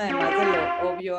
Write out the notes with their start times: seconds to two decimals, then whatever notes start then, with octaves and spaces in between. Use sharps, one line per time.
0.09 C#4
0.20 G4
0.31 G4
0.42 F4
0.53 F4